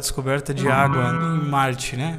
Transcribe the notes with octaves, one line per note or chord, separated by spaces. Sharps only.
F#3
B2
F#2
C#3
E3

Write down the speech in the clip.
descoberta de água em Marte, né?